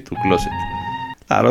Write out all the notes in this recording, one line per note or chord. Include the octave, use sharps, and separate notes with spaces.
A#2 G#5
G#2
G#2
F2 A#5
G#2
D#3
C3